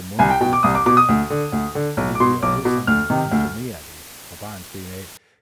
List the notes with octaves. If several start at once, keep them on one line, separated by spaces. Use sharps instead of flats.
C2 G#5
G5
B2 G5
D6
C2 D#6
D6
B2 D6
D#6
D2
D3
D2
D3
B1
D6
B2 C6
B1 D6
B2
D2 F6
C3 D#3
D2